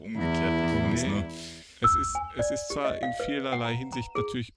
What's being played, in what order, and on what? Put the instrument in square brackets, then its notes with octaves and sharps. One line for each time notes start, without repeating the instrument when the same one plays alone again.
[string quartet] E2 E4
[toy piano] E6
G#5
D5
G4
D#5
F5
B4
F#5
A#5
A#5
G#4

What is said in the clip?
umgekehrt wie bei uns, Nee. ne? es ist, es ist zwar in vielerlei Hinsicht natürlich